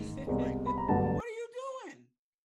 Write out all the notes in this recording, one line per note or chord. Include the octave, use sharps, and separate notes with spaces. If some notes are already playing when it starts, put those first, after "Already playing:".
Already playing: A1 G#2 D#3
C2 B2 G#3 C4
B5
A#5
A1 G2 D3 F#3 B3 A5